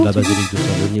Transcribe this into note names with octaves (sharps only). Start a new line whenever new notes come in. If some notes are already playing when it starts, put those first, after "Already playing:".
E5 G#5 A5 D6 D#6 B6
C3 D#3 E4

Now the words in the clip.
de la basilique de Saint-Denis,